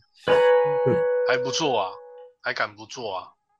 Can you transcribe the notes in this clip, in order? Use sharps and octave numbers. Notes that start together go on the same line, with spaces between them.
B4 C#5 G#5 A#5 B5